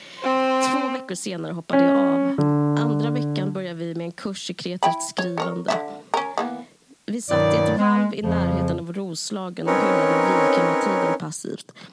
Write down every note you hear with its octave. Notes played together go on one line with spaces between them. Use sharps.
C4 C5
C#4
D3
E4 G5 B5
C#5
A4 A#4 C#5
D3 C#4 E5
C#4 A#4
E3 A#3 B3
G2 B2 D#3 F#3 E4 D5
G#3
F2 C#3 F3
C4 C#4 D#4 A#4 B4 C#5